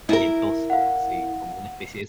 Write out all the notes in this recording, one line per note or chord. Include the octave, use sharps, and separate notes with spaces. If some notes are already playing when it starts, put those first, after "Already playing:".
E4 A#4
F5 F#5